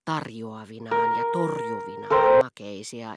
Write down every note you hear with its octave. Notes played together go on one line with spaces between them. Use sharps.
A#4
A4 A#4 C5 G5